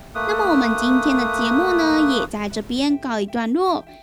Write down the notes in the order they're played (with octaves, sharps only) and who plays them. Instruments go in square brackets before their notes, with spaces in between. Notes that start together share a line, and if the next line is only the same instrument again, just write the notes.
[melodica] A3 A#3 B4 D#6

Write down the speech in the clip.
那么我们今天的节目呢，也在这边告一段落。